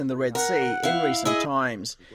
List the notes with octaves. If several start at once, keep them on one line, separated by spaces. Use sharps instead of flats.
A#4 F#5
E4 F5
E4 G#4 D#5 E6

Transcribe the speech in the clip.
in the Red Sea in recent times.